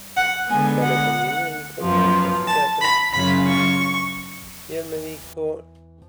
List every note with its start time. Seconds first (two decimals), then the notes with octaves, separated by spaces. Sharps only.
0.17 F#5
0.50 D3 G#3 B3 G#5
0.82 F#5
1.82 F#2 F3 B3 F4
2.47 A5
2.81 B5
3.13 F#2 C#3 F#3 C#4 F4 B5
3.47 C#6